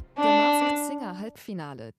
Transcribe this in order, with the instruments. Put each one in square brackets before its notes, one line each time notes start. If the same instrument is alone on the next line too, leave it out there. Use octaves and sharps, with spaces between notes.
[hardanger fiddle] D4